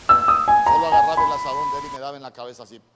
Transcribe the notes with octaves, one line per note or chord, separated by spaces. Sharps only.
E6
D#6
G#5
A#5
G#5
B5